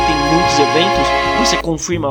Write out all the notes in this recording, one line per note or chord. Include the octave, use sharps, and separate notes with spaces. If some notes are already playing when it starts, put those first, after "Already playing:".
Already playing: C#4 F4 G#4 G#5
E5